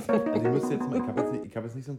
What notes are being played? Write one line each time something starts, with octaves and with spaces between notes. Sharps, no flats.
A#3 C#5
D#4
F#4 A#4
B3
B3
B3
D#4 G#4